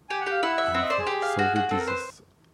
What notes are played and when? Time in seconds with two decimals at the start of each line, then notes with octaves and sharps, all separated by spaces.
0.09 G4 G#5
0.21 F#5
0.26 G4 F5
0.43 E4 F#5
0.58 E5
0.74 C4 F#5
0.82 D#5
0.90 C5 D5
0.98 G#4
1.07 G4
1.22 F5
1.39 F#4
1.56 F#4
1.71 C4 A4
1.80 A#4
1.87 B4 C5